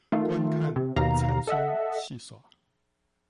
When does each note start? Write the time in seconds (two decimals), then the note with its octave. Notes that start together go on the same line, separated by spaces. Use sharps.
0.12 D#3 A3 F4
0.76 C3
0.96 D#2 B2 F5 A#5
1.47 A4 D#5 E5 F#5